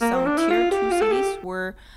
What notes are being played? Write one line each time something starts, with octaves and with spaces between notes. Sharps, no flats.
A#3
C4
D4
E4
F4
G4
F4
A4
G4